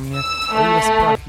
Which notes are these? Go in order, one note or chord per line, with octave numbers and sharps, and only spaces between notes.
E6
A3